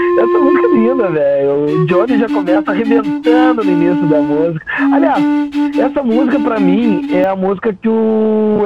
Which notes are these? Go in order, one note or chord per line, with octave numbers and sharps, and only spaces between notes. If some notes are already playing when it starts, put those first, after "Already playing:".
Already playing: F4
F#4
F4
C#4
D4
D#4
D4
C#4
D4
D#4
D4
C#4
D4
D4
D4
D#4
D4
C#4
D4
C#4
D4